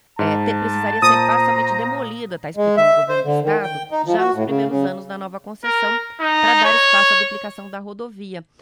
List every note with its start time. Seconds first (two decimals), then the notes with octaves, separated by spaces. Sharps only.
0.19 G#2 A5
1.02 A#2 C5 A#5 D#6
2.57 G#3
2.77 E5
3.09 C5
3.24 D3
3.43 D#3
3.63 G5
3.91 D#4
4.07 F3
4.19 F#4
4.34 A2
4.47 C#3
4.68 C#3
5.64 A#4
6.20 D#4
6.65 C#5